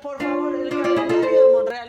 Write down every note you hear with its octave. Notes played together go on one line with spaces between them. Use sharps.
D4 F4
D4 F4
D4 F4
E4 G#4
F4 A4
A4 C5